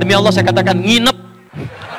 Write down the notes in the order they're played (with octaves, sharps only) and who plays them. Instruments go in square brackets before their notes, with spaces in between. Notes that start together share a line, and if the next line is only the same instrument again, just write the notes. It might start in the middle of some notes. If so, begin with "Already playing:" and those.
Already playing: [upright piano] A#2
F#3
A#2
F#3